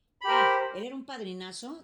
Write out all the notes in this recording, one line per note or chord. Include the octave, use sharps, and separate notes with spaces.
G4 A#4 C5 B5